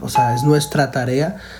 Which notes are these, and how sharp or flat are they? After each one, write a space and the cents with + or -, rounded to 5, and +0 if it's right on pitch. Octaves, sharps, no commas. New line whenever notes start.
G#5 +40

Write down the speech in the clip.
O sea, es nuestra tarea